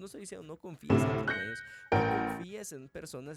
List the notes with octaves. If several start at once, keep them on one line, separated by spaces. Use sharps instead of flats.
D2 A2 C3 E7
F#6 G6 A#6 C#7
A1 A#4 F#5 G5 G6 D7